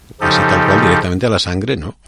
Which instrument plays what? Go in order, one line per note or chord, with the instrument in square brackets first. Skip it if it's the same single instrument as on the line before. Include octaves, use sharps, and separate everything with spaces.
[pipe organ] C#3 F3 D#4 G4 A4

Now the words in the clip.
así tal cual directamente a la sangre, ¿no?